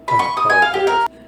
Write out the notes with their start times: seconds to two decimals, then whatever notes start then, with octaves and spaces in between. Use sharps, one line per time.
0.08 B5
0.19 C#6
0.37 D#6
0.50 G#5
0.62 F5
0.74 G4
0.87 A#4